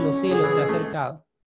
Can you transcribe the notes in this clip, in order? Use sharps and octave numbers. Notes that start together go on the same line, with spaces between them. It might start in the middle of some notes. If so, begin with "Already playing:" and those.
Already playing: B2 D3 E3 C#4
D3 G#4
E3
G#3
A3